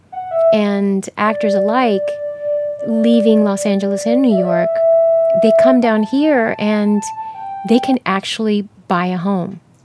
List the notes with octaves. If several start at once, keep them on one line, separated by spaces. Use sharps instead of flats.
F#5
E5
D5
D5
E5
D5
E5
A5
G5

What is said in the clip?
and actors alike leaving Los Angeles and New York, they come down here and they can actually buy a home.